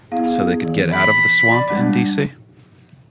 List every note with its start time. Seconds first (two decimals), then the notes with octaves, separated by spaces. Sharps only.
0.12 B3 E4 G#4 F5
0.65 D#3 E3
0.92 B5
1.52 D5
1.70 G3 G#3 D4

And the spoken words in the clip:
so they could get out of the swamp in D.C.?